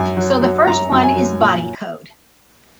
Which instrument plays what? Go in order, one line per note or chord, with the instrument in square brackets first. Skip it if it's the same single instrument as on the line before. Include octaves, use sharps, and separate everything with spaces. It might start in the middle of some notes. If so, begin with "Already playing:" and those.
Already playing: [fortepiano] F#2 G#5
F#3
F#3
F#2 A#5
F#2
G#5
F#3
A#2